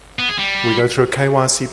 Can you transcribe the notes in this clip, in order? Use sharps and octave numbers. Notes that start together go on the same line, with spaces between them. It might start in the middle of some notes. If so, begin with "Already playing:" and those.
B3
G#4
G3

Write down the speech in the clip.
We go through a KYC